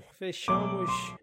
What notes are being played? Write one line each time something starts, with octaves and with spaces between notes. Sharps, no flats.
B2 F#3 A3 D6
C6